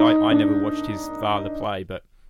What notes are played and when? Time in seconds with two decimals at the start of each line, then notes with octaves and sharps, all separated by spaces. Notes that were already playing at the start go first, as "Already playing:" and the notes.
Already playing: D#4
0.31 D4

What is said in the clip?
I, I never watched his father play, but